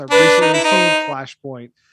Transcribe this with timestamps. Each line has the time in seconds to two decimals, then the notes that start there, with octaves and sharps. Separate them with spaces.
0.11 D4 B4
0.41 D#4
0.53 E4
0.64 D#4
0.72 C5